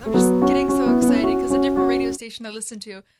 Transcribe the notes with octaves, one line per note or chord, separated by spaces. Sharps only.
A3
F#3 B3
C#4 F#4
C#4 F#4
B3 E4
B3
C#4
E4
C#4 F#4
C#4 F#4
C#4 F#4